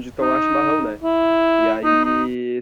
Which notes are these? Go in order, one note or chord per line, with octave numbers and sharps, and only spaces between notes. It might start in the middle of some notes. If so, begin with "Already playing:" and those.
D#4
E4
D#4
D#4